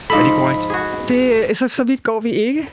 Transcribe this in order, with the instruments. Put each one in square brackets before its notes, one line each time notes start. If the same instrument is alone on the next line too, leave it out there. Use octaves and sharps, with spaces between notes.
[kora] G#2 F3 A4 [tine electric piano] D#5 B5
[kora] F#4 G#4